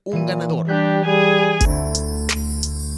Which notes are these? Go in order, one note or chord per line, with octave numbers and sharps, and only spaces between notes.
A#2 E3 D#7
G3 D4 G4 F#6 G6 B6
G3 G#4 G#5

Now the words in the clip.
un ganador.